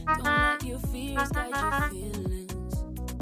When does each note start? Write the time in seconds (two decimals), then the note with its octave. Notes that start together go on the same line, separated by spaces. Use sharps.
0.07 D#4
0.25 D4
1.16 C#4
1.35 D4
1.52 C#4
1.61 D#4
1.71 C#4
1.80 D4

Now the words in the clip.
Don't let your fears guide your feelings.